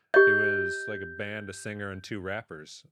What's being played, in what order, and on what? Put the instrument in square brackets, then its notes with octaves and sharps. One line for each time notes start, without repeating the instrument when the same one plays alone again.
[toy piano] G4 D#5 [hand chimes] G6